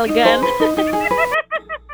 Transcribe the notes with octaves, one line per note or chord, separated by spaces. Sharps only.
D#4
G#4 C5
B4
D#4
D#4
G#4
B4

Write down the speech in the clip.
elegan.